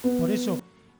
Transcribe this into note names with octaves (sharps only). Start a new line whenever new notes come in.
B3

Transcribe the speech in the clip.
Por eso,